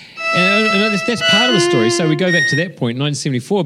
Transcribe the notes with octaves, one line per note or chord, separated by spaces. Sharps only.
E5 E6
E5 F#6
F4
A#6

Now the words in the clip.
and, and that's, that's, part of the story. So we go back to that point, 1974.